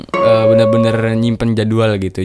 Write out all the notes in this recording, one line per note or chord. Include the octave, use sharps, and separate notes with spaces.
C#5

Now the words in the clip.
uh, benar-benar nyimpen jadwal gitu.